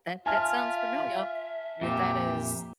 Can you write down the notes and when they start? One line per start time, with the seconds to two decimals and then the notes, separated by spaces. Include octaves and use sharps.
0.26 F4 E5 G#5 A5 F6
1.81 F2 A#2 G4